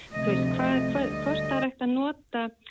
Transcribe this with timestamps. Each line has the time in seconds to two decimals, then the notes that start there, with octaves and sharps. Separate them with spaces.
0.13 D2 C3 F3 A3 D#5
0.53 D#5
0.93 D2 D3 G3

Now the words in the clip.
Veist, hva, hva, hvort það er ekkert að nota